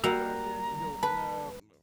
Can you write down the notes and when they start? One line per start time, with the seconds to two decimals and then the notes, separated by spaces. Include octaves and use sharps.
0.04 G3 A#3 F#4 F#5 A#5
1.03 B4 A5